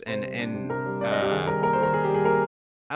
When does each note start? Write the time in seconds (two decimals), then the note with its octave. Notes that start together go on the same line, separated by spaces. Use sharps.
0.07 C3 C5
0.24 G3
0.39 D4
0.54 C3
0.70 C3 A#4
0.86 G3
1.01 D4 D5
1.12 D#5
1.17 C3
1.22 G4
1.32 D#3 G#4
1.47 G3 A#4
1.62 A#3 A#4
1.73 C5
1.78 D#3 A#4
1.94 D#3 G#4
2.04 G4
2.10 G3 G#4
2.25 A#3 A#4